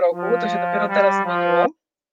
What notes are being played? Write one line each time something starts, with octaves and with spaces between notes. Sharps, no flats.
F3
G3
F3